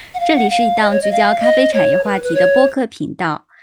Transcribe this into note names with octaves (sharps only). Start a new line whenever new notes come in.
F#5
F5
F#5
F5
D#5
C#5
D#5
F5
D#5
C#5
B4
B4
C#5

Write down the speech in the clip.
这里是一档聚焦咖啡产业话题的播客频道。